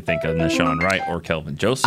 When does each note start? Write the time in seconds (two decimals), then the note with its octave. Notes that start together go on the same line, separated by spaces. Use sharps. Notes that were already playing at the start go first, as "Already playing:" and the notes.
0.08 E5
0.23 B4
0.39 E4
0.53 C4
0.66 D#6
0.81 C7
0.99 G5